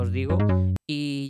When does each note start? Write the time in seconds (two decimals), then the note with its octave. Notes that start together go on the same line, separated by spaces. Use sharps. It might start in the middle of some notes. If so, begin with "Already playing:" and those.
Already playing: F#2
0.30 F#2
0.40 G#2
0.49 F#2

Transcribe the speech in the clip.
os digo, y